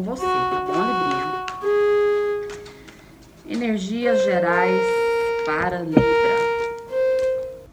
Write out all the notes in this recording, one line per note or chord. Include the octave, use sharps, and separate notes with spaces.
F#4
F#4
G#4
C5
A#4
A#4
C5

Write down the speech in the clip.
você, tá bom, Librinha? Energias gerais para Libra.